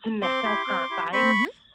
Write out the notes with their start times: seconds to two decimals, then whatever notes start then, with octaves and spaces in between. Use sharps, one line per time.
0.22 C4 C6 D6
0.45 E4 G4
0.67 C4
0.90 E4 G4
1.12 C4 B5 C#6